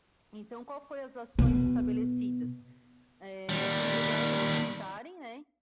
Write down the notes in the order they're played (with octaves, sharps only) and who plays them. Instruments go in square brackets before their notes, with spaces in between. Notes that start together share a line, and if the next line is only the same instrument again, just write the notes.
[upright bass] B2
[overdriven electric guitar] D#2 G3